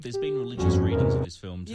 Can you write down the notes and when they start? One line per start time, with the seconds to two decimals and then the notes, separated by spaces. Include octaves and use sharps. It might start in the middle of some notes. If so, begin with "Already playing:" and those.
0.13 G4
0.59 G1 F2 C#4 F#4
0.91 E2 G#2 C3 A#4